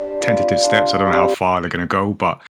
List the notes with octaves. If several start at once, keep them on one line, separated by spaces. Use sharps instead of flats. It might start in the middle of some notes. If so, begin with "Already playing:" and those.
Already playing: D4 G4 C5
C4 F4 B4 D5
D4 F4 C5
G3 C4 G4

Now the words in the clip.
tentative steps, I don't know how far they're going to go, but